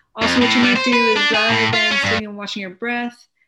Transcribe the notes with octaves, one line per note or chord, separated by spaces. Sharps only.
F2
A2
G3
C5
B4
D4
G#4
A2
F4
C#4
G2